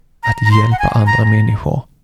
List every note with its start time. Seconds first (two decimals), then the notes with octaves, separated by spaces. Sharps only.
0.23 A#5
0.45 A#5
0.51 C6
0.72 F#5
0.79 G#5
1.06 A#5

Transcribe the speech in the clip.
att hjälpa andra människor.